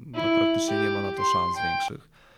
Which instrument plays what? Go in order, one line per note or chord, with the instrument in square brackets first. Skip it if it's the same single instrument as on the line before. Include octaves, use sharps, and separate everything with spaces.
[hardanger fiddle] E4
G4
C6
G5